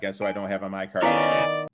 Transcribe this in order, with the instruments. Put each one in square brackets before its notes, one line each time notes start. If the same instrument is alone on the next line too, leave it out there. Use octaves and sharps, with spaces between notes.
[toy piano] G#5
[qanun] D#3 B3 [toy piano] E4 B4 F5 [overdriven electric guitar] G#4 C#5 [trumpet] D5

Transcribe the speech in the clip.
Guess who I don't have on my card this week?